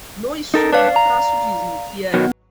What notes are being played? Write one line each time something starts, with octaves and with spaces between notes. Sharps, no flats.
D#4 A4 A#4
D4 B4 C#5 D5 F5
A#5
B2 D#3 F#3 B3